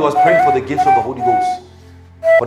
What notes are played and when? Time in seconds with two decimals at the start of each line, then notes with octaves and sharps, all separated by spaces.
0.15 F#5
0.27 E5
0.40 F#5
0.77 F#5
0.85 G5
1.20 F#5
2.24 E5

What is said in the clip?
was praying for the gifts of the Holy Ghost for